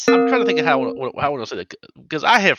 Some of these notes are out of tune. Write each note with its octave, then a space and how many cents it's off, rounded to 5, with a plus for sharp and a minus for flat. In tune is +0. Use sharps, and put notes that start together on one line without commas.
C4 +0 A#4 +0